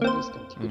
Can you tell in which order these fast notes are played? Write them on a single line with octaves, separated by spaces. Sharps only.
A#3 C4 C5